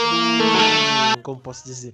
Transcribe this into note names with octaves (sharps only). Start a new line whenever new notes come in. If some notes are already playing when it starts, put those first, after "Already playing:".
Already playing: A#3
A3
F#3
A3